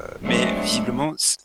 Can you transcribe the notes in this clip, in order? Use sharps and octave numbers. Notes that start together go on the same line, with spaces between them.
F#3 G#3 A3 B3 C4 D4